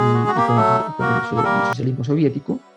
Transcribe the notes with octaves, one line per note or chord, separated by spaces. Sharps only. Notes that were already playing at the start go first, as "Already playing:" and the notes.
Already playing: G#3 G#4
F#4
F#4
A#3 G4
G#4
F#3 A3 A4
D#4
A#3 F#4 A#4
A#3
A4
G3 A#3 A#4